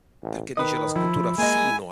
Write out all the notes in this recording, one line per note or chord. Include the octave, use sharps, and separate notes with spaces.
A1
D#3 B4 D#5
F3 E4
G#3 A#3 D#5 G#5